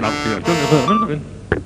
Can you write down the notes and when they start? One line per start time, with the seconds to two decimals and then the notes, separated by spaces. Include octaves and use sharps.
0.02 D3
0.44 A3 A#3
0.88 D6